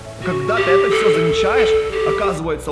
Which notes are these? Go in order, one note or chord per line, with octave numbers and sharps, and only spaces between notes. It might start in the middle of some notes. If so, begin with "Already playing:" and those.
F#4
G4
A4
A4
G4